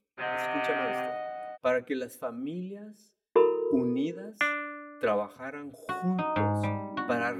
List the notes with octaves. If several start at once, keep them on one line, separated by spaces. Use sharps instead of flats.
C3 D#5 F#5
E4 F#4 A4 A#4 B5 D#6
D4
F#4
D#4
G#2
G3
F#4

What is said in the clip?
escúchame esto, para que las familias unidas trabajaran juntos para Uy.